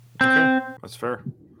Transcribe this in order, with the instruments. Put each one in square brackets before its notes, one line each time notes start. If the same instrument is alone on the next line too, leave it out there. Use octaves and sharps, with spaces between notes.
[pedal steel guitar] C4